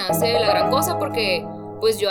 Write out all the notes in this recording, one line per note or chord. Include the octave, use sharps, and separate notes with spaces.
G#2 E3 E5 G#5
E5 G#5
E5 G#5
D#5 F#5
G#2 E3 E5 G#5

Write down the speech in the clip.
hace la gran cosa porque, pues yo